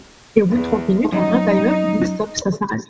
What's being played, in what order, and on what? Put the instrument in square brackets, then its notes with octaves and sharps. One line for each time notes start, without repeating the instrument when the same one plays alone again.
[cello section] E2
[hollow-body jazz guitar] F#2 [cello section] D#4